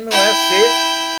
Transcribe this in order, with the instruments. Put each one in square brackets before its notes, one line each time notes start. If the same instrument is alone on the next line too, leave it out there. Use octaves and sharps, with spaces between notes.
[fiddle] E4 G5